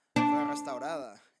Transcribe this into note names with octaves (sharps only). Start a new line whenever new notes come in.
D4